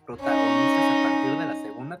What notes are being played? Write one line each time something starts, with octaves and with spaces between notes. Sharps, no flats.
C#4 D#4